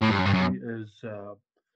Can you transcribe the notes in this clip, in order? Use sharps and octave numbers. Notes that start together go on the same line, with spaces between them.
A2
G2
F#2
G2
F#2